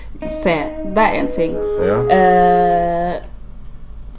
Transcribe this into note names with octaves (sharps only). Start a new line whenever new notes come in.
D#4
B4
G#4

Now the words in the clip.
Se, det er én ting. Ja. Uh,